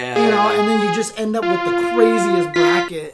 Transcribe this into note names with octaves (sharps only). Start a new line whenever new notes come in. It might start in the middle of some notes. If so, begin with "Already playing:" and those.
G#4
F4
F4 B6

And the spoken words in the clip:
yeah. you know, yeah. and then you just end up with the craziest bracket.